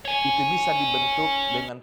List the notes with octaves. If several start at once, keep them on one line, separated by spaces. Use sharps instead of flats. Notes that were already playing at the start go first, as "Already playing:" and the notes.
C#5 G#5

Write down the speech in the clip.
itu bisa dibentuk dengan